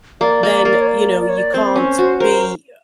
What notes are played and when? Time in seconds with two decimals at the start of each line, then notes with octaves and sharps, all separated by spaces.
0.21 A#3 D5
0.43 A#3
0.65 A#3
0.81 C#5
0.87 D5
1.21 D5
1.29 C#5
1.38 D5
1.54 C4 C5
1.76 C#4
1.99 F#4
2.20 A#4 C5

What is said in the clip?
then you know you can't be